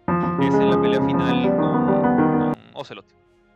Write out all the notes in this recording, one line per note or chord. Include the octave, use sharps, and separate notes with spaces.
F3
F3
C#3
G#3
F3
G#3
C#3
F3
B3
G3
D#3
B3
G3
B3
D#3
B3